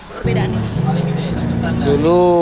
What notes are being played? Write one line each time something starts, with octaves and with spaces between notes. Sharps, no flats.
D2 B2 D#3 F#3
A2
C#3 E3 F#3
B1 F2 A#2 D3